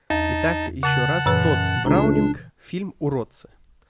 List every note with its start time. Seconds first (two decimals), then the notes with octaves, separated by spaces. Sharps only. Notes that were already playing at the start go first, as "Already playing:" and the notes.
0.10 E2 D#4 A5
0.83 C#3 F#5 A5 F#6
1.26 F#2 A#2 E3 B4
1.86 C#2 D4 A#5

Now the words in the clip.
Итак, еще раз, тот Браунинг, фильм «Уродцы».